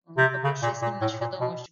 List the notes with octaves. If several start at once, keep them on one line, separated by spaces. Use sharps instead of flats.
C3
C#3
A#2
A#2
A2
A#2
B2